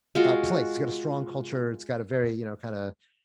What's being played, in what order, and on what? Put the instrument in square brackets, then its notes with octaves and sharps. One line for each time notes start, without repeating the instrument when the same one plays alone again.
[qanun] G#3 F4 F#4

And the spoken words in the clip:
uh, place. It's got a strong culture. It's got a very you know kind of